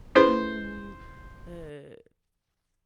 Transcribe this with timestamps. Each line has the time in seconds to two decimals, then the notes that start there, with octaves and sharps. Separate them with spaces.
0.15 C#4 E4 G#4 B4 C5